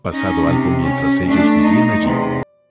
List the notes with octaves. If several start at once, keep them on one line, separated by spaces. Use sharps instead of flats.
C#4 D#4
C3
C#4
A3 D4
D#4
E2 C3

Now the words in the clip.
pasado algo mientras ellos vivían allí.